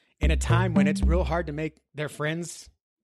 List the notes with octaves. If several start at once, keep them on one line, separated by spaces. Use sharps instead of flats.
C2
A#2
G3
C2